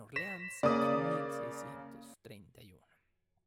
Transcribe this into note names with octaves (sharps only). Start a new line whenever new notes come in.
A#6 B6 E7
C#3 A#3 D5 D#6